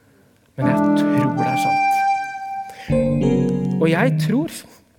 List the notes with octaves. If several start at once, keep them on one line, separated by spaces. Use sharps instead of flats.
E3 G#3 D4 E5
G5
G1 D3 A#3 C5
C#3 F#3 B3 G#4 A#4
D#3